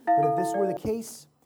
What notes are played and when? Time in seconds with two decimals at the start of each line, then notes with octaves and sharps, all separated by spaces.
0.07 E4 F5
0.23 A4
0.38 E4
0.54 D5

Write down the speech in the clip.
But if this were the case,